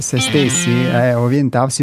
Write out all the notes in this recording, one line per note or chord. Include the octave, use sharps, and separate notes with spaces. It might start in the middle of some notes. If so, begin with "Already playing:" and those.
C4
A2
F#3
C3
F3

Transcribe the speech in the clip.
se stessi è orientarsi